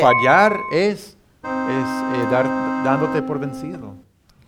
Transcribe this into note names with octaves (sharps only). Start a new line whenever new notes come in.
C6 C#7
C4 D#4 C5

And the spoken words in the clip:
fallar es, es eh, dar, dándote por vencido.